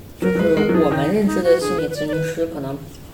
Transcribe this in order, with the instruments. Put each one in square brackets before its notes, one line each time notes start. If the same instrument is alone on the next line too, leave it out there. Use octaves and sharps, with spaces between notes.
[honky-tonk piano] F#3 [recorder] A#4
[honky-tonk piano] F#3
[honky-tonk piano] G#3 [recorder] B4
[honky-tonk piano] G#3 [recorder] A#4
[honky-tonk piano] F#3
[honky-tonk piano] F3 [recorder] G#4
[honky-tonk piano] D#3 [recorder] D#4
[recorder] D#4
F#4
[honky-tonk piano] D3 [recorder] G#4
[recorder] B4
B4
D5
D5
B4